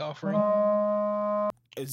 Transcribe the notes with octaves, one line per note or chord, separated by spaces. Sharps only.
G3
G#3